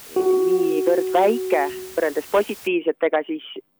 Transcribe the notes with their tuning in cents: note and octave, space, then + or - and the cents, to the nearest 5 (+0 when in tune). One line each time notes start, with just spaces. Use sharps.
F#4 +15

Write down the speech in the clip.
niivõrd väike võrreldes positiivsetega, siis,